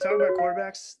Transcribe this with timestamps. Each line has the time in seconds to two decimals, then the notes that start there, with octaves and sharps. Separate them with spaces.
0.01 C#5
0.10 G#4
0.20 C#5
0.29 F#4
0.38 F5